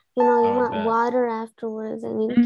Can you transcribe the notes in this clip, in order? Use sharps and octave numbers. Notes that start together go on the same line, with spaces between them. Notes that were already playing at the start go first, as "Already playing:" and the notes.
A5